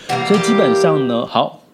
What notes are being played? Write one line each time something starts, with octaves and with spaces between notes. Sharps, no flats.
E3 G3 A#3 F#4
G4